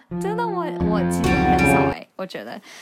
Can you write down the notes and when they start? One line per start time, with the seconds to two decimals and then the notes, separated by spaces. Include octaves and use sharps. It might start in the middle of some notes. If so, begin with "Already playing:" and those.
0.11 F3
0.81 F2
1.24 C#2 D#3 F#3 G3 F#4
1.59 C#3 G3